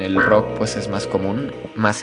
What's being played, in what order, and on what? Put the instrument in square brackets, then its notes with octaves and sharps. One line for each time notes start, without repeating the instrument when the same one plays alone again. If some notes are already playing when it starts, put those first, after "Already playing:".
[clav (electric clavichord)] B1 A3 B3 A#4